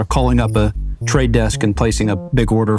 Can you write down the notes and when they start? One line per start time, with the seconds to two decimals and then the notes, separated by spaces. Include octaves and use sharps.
0.10 A#1
0.43 A2
0.57 B1
0.75 G1
1.01 A#2
1.15 A1
1.53 C#3
1.75 C#2
1.91 A1
2.04 F3
2.33 D#1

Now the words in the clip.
of calling up a trade desk and placing a big order